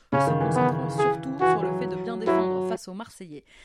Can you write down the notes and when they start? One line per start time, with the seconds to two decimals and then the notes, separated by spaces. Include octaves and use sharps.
0.13 C#3 C#4
0.27 D#3
0.40 E3
0.55 B3
0.98 G#4
1.41 E3 F#4
1.63 F#3
2.27 F#3 E4